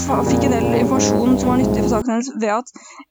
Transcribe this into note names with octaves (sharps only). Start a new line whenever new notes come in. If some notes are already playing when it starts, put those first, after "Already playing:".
Already playing: F2
C#3 G3
F2 A#2
C#3 G3
A#2 C#3
G3 C#4
G#2 C#3
G3 C#4
C2 G2
A#2 F3 G#3
C2 G#2
A#2 F3 G#3